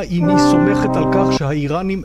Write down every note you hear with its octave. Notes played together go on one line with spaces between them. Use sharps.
C3 G3 C4 D4
D#4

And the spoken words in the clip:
אם היא סומכת על כך שהאיראנים